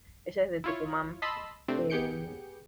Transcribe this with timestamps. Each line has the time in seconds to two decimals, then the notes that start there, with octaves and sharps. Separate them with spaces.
0.64 E4 F4 C#5
1.22 D#5 A5 B5 C6 E6
1.68 C3 A3 C4 D4
1.90 B3 G4 G#4 G6 C#7 D7